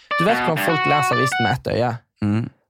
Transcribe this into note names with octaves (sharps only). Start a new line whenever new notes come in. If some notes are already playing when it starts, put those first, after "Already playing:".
D5
B2
G2
F#4
D5
F#5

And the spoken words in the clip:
du vet hvordan folk leser avisen med ett øye, Mm.